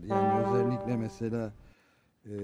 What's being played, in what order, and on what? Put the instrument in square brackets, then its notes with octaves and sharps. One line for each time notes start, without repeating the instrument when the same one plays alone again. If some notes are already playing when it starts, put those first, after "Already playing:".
[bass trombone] G3
G3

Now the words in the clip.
Yani özellikle mesela